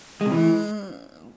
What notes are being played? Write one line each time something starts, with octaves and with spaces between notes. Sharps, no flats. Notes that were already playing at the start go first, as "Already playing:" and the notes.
G#3
C3
E3